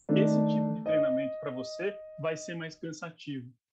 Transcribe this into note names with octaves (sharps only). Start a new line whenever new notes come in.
D#3 A3 D4
D#5